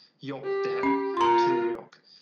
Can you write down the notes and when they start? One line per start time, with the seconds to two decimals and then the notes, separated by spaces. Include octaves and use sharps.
0.44 G4
0.83 C#4
1.17 F4 A#4 A#5 C6